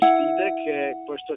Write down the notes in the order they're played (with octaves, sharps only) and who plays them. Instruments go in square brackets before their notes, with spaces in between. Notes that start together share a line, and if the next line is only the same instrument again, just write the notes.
[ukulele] E4 [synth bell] F#5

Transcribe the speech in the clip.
sfide che questo